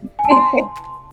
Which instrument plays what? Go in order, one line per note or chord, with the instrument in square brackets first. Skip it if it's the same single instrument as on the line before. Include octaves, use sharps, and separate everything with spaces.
[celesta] G#5
A5
C6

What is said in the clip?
Hey,